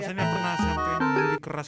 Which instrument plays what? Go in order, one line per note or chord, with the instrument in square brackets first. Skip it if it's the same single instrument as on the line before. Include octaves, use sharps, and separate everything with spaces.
[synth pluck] A2 E3 [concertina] G5 A#5 F#6
[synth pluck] D#2 G#3
[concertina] F#4 D#5
[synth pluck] C4 [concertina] A4 A#4 A5
[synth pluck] G4 G#4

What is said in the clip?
maksudnya pernah sampai yang bully keras